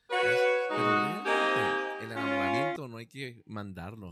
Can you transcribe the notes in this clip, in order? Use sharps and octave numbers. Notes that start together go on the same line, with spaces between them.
F#4 B4 C#5
G#3 D#4 F#4
A#3 C4 D#4 G4 D#5 G#5
C#4 F4